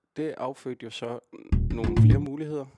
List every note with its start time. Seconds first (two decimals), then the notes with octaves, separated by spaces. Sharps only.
1.52 D#1
1.70 D3
1.84 B3 F4
1.96 A2
2.10 D3 F3